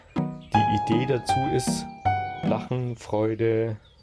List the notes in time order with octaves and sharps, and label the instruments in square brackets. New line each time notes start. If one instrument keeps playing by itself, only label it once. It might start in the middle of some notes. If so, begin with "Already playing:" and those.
[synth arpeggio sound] D#3 F#3 B3 D#4
[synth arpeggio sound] G#2 [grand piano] G#5
[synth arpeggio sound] D#3 F#3 B3 D#4
[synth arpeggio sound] G2 [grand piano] G5
[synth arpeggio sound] E3 G3 A#3
[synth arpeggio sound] G2 [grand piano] F#5
[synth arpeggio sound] E3 G3 A#3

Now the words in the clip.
Die Idee dazu ist Lachen, Freude,